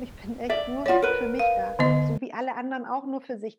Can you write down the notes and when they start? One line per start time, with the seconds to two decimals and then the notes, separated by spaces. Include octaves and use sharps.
0.49 D5 E5
0.86 F4 C#5 D5 F#5
1.02 A#4 B4
1.39 F5
1.79 D3 B3 D#5